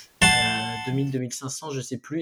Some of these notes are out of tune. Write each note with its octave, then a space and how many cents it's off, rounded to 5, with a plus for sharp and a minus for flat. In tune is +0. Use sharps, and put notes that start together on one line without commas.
F#5 +0 A5 +0 C6 +0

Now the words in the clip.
Euh, 2000, 2500, je sais plus.